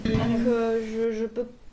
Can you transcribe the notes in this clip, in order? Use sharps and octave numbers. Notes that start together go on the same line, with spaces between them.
A3
B2
A#3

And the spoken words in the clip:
Donc, Ah, euh, je, je peux...